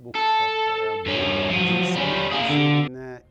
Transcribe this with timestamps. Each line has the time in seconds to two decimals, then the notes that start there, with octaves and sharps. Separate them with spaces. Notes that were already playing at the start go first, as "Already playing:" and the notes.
0.15 A4
1.06 G2 C#4
1.50 F3 F#3
1.96 G3 C#4
2.32 A#3 G#4
2.50 D3